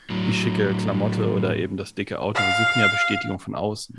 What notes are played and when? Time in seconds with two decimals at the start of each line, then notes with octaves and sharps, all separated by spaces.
0.10 A2 F#3
2.35 F5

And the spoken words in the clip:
die schicke Klamotte oder eben das dicke Auto? Wir suchen ja Bestätigung von außen.